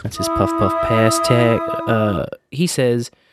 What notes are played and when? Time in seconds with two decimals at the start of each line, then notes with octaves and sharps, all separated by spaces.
0.16 E4 D#6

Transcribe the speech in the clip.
That's his puff puff pass tag. Uh, he says,